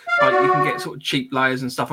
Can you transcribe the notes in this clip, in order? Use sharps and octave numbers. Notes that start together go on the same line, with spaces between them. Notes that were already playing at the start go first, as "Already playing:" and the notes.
F5
D5
F#4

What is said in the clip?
like you can get sort of cheap layers and stuff.